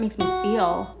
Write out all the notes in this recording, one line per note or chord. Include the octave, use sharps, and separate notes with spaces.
F#4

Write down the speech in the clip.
makes me feel